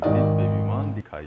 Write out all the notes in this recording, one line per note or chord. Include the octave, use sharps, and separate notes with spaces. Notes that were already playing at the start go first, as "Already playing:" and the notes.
G#1 D#3 D5 D#5